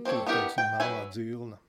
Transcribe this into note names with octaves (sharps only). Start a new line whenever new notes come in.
C4 D4 A4 C#5
B3 D4 E4 G4 A#4
G5
F#3 B4 E5 G#5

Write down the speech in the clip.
Mm, tur, jā. teiksim, melnā dzīvna.